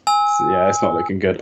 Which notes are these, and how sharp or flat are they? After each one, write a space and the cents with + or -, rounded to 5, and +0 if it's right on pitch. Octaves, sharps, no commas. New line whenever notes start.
G#5 -10 E6 -30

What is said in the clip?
yeah, it's not looking good.